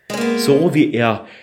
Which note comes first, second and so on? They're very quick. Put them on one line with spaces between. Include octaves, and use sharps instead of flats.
G#3 C#4 A#3 B3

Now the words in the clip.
so wie er